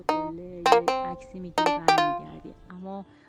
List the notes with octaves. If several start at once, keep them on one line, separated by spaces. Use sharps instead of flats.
D#4
C4
A#3
C4
D#4
D4
G4
F4